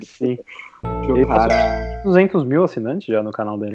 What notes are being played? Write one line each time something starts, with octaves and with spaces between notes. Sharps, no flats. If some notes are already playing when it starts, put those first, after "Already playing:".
A#1 A4
E5 F5 G6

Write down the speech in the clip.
Sim. Porque o cara, 200 mil assinantes já no canal dele.